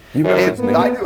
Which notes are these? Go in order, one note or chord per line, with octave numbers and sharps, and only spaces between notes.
F#2
A#3 B3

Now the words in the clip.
You remember And his name? I do.